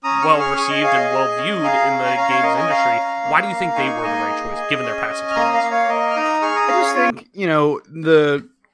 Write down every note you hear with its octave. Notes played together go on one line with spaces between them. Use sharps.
C#4 A#5 D#6
C#6 F6
G#4
C#6 F6
G#4 G#5 C#6
D#5 G#5
G#4 C#5 F5
D#5 G#5
G#4
C#4
G#4 F5 A#5
C#4
G#5
C#4 F5 A#5
C#5 F5
C#4 A#4 D#5
D#5 G#5
C#4 F5 A#5
C#4
A#3
A#3
D#4 G#5 C#6
A#3 D#5 G#5
G#4
G#4
C#4
C#4
F6
A#3 A#5 D#6
F5 A#5
A#3
C#5 F5
A#3 A#4 D#5
F6
D#4 A#5 D#6
G#4 C#6 F6
A#5 D#6
C#4 F5 A#5
C#5
F4 C#5